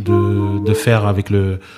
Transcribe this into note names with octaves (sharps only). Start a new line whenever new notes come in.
F4
D#4
A4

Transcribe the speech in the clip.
de, de faire avec le